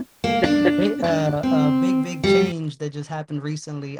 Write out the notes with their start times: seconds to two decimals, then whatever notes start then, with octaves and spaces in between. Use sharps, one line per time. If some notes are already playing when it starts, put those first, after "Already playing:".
0.24 A#3
0.44 D4
1.04 D4
1.43 C4
2.24 G3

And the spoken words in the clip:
uh, a big big change that just happened recently.